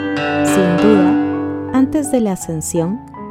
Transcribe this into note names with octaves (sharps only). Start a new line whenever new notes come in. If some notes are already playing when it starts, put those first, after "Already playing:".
Already playing: G2 G4
D3
G2
G2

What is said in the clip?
Sin duda, antes de la ascensión,